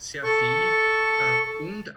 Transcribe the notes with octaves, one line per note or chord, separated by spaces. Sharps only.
A4 C#6